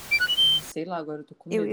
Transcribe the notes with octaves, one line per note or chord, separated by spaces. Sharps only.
D7
F#6
F#7
G7